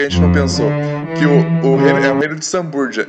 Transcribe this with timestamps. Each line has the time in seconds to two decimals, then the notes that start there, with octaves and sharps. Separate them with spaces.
0.12 F2
0.55 D3
1.07 E3
1.73 C#3